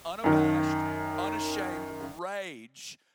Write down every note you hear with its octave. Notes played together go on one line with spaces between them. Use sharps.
F#2 D#3